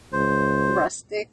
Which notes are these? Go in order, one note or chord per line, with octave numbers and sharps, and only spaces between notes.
C#2 C5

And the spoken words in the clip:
rustic